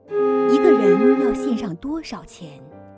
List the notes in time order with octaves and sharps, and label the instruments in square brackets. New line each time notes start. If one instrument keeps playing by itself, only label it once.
[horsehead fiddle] C4 G#4